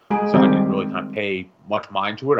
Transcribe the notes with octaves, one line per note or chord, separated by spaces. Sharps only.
G#3 G#4
D#3 G3 G#3 C4 G4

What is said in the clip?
so I didn't really kind of pay much mind to it.